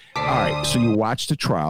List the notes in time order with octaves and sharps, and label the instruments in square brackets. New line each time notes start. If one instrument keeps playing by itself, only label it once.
[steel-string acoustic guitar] D2 [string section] C5 D#6 [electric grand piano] A5 [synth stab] D6 B6 C7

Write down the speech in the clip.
All right. So you watched the trial.